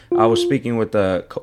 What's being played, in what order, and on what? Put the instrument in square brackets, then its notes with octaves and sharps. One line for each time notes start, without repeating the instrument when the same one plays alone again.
[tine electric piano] F4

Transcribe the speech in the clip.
I was speaking with a,